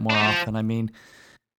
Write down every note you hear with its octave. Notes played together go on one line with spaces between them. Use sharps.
D4
D#4
A3
F3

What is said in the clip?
more often. I mean,